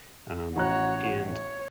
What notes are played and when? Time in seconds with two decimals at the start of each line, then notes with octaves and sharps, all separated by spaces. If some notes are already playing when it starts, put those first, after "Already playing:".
0.56 A1 F#4 C#5 A#5 F#6
1.29 C#5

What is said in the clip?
Um, and